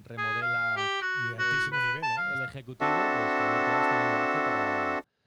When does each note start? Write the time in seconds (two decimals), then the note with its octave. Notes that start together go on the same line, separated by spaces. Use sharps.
0.18 G#4
0.42 F5
0.76 G4
1.02 F#4
1.39 F#4
1.72 B4
2.03 A5
2.17 F5
2.80 C4 D4 F#4 A4 E5